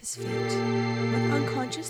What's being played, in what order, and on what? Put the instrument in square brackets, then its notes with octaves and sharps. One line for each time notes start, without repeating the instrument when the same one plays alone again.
[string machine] A#2 G4 A4 C7